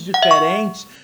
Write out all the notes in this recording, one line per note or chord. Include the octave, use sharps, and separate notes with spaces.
F#5
E5
C#6